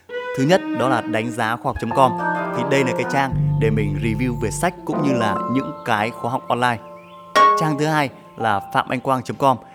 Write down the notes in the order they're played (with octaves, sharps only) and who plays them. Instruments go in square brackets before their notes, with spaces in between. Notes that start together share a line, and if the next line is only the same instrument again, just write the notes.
[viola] B4
D#4
[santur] G#5
A#3 D4 D#4
G3 E4 D#5 F5
G#3 E4 A#4 D5
F3 C5 C#5
B3 A#4 B4
[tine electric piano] G1
[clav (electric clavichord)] F#3 A3 C4 F4 B4 D#5
[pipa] G#3 C#6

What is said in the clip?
Thứ nhất đó là đánh giá khoa học.com thì đây là cái trang để mình review về sách cũng như là những cái khóa học online. Trang thứ hai là phạmanhquang.com